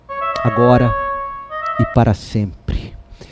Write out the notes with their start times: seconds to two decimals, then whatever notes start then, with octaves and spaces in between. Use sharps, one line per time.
0.09 C#5
0.21 E5
0.34 D#5
0.45 C#5
1.51 D#5
1.62 E5
1.74 D#5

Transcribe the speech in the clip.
agora e para sempre.